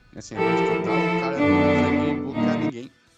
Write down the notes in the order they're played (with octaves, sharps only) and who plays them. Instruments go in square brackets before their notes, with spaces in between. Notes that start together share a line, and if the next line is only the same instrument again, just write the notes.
[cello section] E3 F3 E4 G4 A4 A#4
F3 E4 A4
F#2 D3 D#3 B3 D4 A4
A#2 D3 G3 A#3 D#4